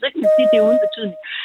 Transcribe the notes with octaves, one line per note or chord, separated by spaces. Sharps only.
D#5